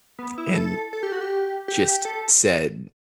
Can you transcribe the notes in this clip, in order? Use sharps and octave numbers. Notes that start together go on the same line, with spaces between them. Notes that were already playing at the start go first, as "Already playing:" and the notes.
B3
E4
A4
A4
G4
F#4
G4
G4
A4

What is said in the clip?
and just said